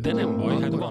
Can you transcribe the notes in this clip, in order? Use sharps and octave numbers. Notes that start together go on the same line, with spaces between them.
A2 A#3 C4
E3 G3